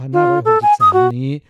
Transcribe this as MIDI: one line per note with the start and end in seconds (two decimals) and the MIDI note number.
0.13 0.39 65
0.45 0.58 69
0.62 0.74 80
0.80 0.92 87
0.93 1.07 66